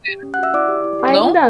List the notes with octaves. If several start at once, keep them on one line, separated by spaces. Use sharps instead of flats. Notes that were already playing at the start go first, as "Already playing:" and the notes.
G4
C#4
F#5 F#6
F#4 E5 E6
E4 D5 D6
G4
E4
G4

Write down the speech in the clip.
dele. Ainda